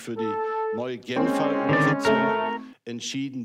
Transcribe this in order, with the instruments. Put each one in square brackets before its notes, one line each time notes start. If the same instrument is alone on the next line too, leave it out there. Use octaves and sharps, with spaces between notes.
[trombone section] A4
[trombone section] G#3 C#4 [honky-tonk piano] A#3 C4
[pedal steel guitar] D3 D#3 D5
[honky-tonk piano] G#1 A3 [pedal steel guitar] A#4